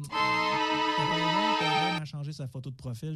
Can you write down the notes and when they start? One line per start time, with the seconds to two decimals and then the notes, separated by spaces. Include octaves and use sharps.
0.12 D#4 A4 C6
0.60 B5
1.10 D#4 A4
1.58 G5